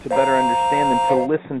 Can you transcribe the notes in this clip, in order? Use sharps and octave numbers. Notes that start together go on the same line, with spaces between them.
C5 F5 A#5